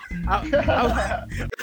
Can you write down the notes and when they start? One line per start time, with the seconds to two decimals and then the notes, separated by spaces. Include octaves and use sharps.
0.11 F3
0.23 A#1
0.42 D#4
0.55 A2
0.67 F2
0.85 B1
1.11 A2
1.32 F#1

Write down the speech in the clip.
I, I,